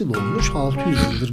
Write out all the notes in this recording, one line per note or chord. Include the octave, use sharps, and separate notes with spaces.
A#2 G3 C#6 F6
C#4